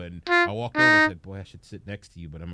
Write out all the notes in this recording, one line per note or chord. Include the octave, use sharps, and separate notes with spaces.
F4
D#4